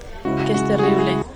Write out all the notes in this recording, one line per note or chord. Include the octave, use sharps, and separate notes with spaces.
C#3 G#3 E4 F#4
F#4
C#3 G#3 E4 F#4
G#4
C#3 G#3 E4 F#4
G#4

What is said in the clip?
que es terrible,